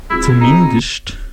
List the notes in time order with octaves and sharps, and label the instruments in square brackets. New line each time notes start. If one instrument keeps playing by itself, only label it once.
[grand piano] G#3 C4 F4 [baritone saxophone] E4
[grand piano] G#3 C4 F4 [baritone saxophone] D#4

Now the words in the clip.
zumindest